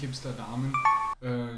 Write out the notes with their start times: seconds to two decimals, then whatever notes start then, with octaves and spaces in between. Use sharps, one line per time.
0.74 D6
0.85 A5 C#6